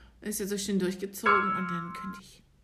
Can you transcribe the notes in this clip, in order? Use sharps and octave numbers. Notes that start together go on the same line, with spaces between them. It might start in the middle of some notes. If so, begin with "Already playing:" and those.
C6 D6 E6 F6 G#6 C#7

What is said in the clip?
Ist ja so schön durchgezogen und dann könnte ich,